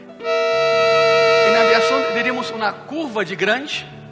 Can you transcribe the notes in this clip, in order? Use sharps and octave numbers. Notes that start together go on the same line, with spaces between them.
A#4 E5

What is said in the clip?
Em aviação, diríamos uma curva de grande.